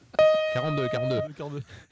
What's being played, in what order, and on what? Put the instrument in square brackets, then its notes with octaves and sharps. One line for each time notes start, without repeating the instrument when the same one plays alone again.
[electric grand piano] D#5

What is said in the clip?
42 42. Deux quarts de-